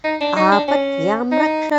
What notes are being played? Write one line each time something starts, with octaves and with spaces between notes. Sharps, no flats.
D#4
D4
D#4
D4
C#4
D#4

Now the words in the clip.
आपत्यां रक्ष